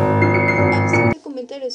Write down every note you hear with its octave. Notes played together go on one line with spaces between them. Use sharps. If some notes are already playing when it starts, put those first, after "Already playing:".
Already playing: G#1
F3 C7
C#7
C7
G#1
A#2 C#7